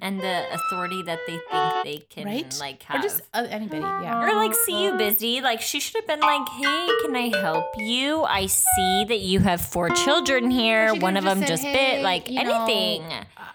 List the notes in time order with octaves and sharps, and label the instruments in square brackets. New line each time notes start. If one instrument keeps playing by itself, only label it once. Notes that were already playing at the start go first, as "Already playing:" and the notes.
[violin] C5
E6
B4
F#4 A4
[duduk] D#4
G4
A#3
A3
A#4
G#3
F#4
[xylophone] G#5 A5 B5 C6 D6 D#6
C#6 F#6 G6 B6 C7
A4 A#4 D6 F#6 A#6
D5 F#6 E7 F#7
C5 A5
C#7
[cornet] F#5
[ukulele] F4